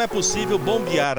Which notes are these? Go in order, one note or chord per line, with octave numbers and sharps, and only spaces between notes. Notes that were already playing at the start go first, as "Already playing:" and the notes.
F#3 A4
G#4
B2
A4
B2
B4
F#3 C5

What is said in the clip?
é possível bombear